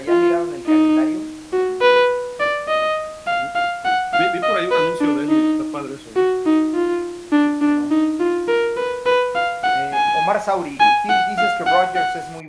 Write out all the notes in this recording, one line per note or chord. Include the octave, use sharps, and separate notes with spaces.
F4
D#4
F#4
B4
D5
D#5
F5
F5
F#5
F5
D#5
B4
D4
D#4
F#4
D#4
F4
D4
D4
D#4
F4
A#4
B4
B4
F5
F#5
G#5
G#5
F#5
F5
F#5
F#5